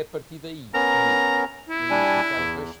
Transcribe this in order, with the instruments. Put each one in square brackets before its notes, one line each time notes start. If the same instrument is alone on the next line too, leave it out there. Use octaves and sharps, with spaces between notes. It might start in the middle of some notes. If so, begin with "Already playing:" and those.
[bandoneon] B3 C#4 A#4 [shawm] A#5
[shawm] E4
[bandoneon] G3 D4 G#5
E2